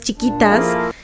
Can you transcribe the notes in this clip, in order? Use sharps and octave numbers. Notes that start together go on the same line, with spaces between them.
A#2 D4
F3 A#3 E4 F4 G#4 A4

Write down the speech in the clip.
chiquitas